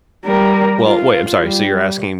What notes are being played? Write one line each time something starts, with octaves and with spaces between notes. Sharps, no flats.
G3 A#4
F4
G3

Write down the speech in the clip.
Well, wait. I'm sorry. So you're asking